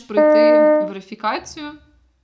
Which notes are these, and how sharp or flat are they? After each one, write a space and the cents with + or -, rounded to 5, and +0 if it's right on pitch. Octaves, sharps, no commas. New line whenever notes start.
D#4 -40